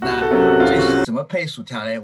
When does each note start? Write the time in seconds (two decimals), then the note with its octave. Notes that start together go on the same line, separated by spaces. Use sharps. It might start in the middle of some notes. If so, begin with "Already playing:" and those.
0.02 C2 F#4
0.22 A4
0.31 C3 F#3 A#3 C#4
0.40 F#4
0.60 C2 F4
0.78 F#4
0.88 C#4